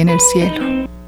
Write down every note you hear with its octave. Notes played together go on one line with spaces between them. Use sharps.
B4
D#4
C4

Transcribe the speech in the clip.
en el cielo,